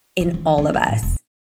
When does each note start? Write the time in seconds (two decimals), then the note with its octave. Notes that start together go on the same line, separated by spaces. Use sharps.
0.21 E3
0.34 E3
0.58 C#4
0.74 E3
0.89 A2
1.03 E1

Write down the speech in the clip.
in all of us.